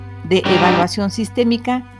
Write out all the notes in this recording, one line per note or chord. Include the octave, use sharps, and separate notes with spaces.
F#3 G3 D4 D#4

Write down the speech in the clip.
de evaluación sistémica